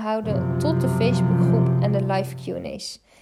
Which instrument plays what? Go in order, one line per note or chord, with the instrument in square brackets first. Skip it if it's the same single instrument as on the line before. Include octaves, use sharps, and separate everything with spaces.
[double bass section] F#2 C3 F3